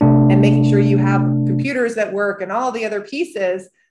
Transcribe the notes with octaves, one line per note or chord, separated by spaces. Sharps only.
C3 A3 D4